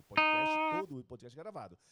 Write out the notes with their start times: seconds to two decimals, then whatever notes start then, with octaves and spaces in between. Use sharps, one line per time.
0.17 D#4